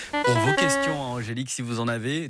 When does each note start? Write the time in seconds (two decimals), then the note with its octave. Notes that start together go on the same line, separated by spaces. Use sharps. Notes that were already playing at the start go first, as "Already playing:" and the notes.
0.13 D4
0.24 B4
0.35 E4
0.46 G4
0.57 C#4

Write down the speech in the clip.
pour vos questions à Angélique si vous en avez.